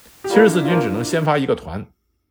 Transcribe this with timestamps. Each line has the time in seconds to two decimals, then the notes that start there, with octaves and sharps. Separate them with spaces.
0.24 G4
0.30 A2 G3 A#3 F4
0.38 E4
0.47 D4
0.55 E4
0.64 G2 F3 A#3 F4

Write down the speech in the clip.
七十四军只能先发一个团，